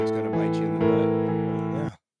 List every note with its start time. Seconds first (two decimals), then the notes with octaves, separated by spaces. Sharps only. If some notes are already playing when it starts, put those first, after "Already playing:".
Already playing: A2 A4
0.33 E3
0.81 A2 A#4
1.28 E3